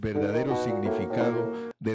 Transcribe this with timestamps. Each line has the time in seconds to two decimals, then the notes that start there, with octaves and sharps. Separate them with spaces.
0.15 D3 D#4
0.26 D3
0.34 D#3
0.45 A#2
0.50 B2 F#4
0.69 A#2
0.85 A2 A#3
1.09 A2
1.21 A#3
1.33 A2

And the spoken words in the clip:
verdadero significado de